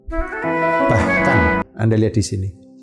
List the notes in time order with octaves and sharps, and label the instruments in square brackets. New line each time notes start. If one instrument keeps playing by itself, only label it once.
[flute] E4
F#4
A4
[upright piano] E3 [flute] B4
[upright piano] E4
C#4
F#2
[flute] C#5
[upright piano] E3 [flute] B4
[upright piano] F#2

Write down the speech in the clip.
Bahkan Anda lihat di sini,